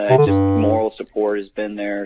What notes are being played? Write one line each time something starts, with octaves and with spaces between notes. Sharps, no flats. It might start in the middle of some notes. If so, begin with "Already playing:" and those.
C3
D3
G2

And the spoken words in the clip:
just moral support has been there.